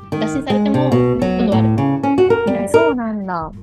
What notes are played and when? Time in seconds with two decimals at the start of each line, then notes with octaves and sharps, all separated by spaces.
0.12 D#3
0.50 G#3
0.74 C3
0.92 B2
1.22 F#3
1.52 A2
1.78 C#3
2.03 C#4
2.18 F#4
2.30 A#4
2.47 G3
2.74 A#4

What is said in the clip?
打診されても断る、みたいな、そうなんだ。